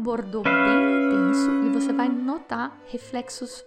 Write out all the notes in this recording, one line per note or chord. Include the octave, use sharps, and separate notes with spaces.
C#4 B4 E5 F5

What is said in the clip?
bordô bem intenso e você vai notar reflexos